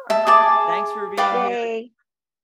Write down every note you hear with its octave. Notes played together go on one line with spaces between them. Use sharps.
E5 A5
G#4 A5 D6
B4 D5 F5 G5